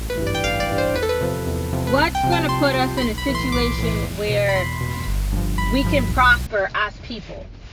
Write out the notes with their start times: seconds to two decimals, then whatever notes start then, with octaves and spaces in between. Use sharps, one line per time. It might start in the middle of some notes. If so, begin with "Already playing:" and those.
Already playing: A1
0.10 B4
0.17 G2 E3
0.27 D5
0.35 G5
0.44 A1 F5
0.60 D5
0.69 G2 E3
0.78 C5
0.95 E2 B4
1.03 A4
1.09 B4
1.21 C3 F3
1.47 E2
1.73 C3 F3
1.87 B4
1.98 C2 A4
2.15 G5
2.24 C3 F3
2.32 A5
2.49 C2 C6
2.75 C3 F3
2.97 B5
3.01 B1 C6
3.18 B5
3.27 A2 E3
3.35 C6
3.52 B1 D6
3.79 A2 E3
4.04 E2
4.29 B2
4.49 B5
4.55 E2 C6
4.81 B2
5.06 G1
5.32 G2 F3
5.58 G1 B5
5.84 G2 F3
6.10 B1